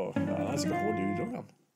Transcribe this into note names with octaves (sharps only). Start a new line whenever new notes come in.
G2 E3 C#4
D4
D4
C#4
D4
D#4
F4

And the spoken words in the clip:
Og, ja, han hadde sikkert hull ut òg, han.